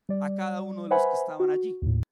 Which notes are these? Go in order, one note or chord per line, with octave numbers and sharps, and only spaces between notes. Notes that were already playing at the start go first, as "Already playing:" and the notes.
G3 D5
B4 C5 E5 F#5 G#5 B5
F#4
D#2 A2